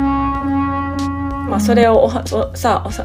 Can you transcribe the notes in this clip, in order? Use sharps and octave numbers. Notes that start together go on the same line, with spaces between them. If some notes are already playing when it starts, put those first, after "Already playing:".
Already playing: C#4
C#4
C#4
G#3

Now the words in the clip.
まあそれをおおさ